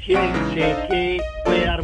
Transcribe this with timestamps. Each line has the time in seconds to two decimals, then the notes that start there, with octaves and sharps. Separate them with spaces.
0.14 A#1 F#3 C4 F#5 C#6 D7
0.34 C#3 E3 G#3 D#4
0.59 D4 D#4 A4 C5 D#5 F5
0.91 F#5
1.19 D#5
1.45 F#3 A#3 D4 F4 A4 D5